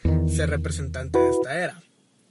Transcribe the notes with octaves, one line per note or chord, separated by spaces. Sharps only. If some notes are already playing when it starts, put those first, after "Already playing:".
E2 D#3
E4 F#4 B4